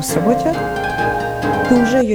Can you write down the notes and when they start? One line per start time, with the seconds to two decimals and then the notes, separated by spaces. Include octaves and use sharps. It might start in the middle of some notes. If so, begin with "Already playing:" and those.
Already playing: C4
0.09 D3 F3 A#3
0.53 A#2 G#3 D#4 F5
0.76 G5
0.83 G#5
0.90 G5
0.98 A#2 G#3 D#4 G#5
1.20 A#5
1.42 G2 D3 G#3 C4 D#4 G#5
1.53 G5
1.64 F5
1.76 G4